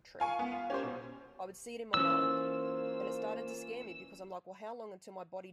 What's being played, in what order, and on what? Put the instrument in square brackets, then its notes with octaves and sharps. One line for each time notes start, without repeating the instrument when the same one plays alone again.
[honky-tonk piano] F4 G#5 C#6
B3
F4
C#4 G4 C5
B2
[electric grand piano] E3 C#4 [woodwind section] A#3 F4 [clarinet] C5 [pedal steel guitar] E6